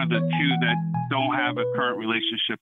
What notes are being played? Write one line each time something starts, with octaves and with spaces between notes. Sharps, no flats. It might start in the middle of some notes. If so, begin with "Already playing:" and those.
Already playing: E3
B3 C#5
G#5
E3
F#5
G#3 G#5
B2 G#5
D4 G#5
C#5
B2
B4
A3
E4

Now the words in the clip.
of the two that don't have a current relationship